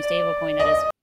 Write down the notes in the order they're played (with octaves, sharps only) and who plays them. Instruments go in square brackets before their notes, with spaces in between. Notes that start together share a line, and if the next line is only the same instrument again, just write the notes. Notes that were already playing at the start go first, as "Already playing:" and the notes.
Already playing: [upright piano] D5
D#5